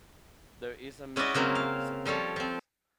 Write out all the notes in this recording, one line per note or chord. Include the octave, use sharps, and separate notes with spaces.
G#3 C#4 E4 F#4 D5 D#5
C#3 F#3 A#3 C4
F5
F3 G3 A4 C#5
F3 C4